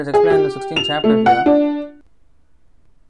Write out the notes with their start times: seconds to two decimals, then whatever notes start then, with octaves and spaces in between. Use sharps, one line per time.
0.14 G#4
0.30 G4
0.76 F7
1.04 A3
1.26 F#5
1.46 D4